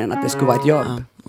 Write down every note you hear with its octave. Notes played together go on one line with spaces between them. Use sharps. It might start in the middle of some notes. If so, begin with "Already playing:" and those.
C#4
C#3
G#4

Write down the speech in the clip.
än att det skulle vara ett jobb. Ah,